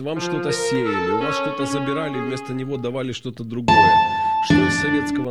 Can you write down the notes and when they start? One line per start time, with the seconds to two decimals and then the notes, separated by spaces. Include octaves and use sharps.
0.15 F3
0.49 A#4
0.86 A4
1.20 C#4
1.59 C#4
2.13 G#4
3.68 A5
4.50 D4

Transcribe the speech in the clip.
вам что-то сеяли, у вас что-то забирали, вместо него давали что-то другое. Что из советского